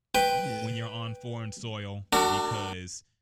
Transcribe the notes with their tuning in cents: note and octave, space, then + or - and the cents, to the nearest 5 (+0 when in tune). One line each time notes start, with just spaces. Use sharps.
B4 +0 G5 +5
D4 +15 F#4 +20 A#4 -40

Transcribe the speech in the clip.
yeah. when you're on foreign soil because